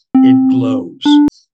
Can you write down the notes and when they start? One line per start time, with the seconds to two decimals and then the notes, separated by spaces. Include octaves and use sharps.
0.15 C4
1.05 D4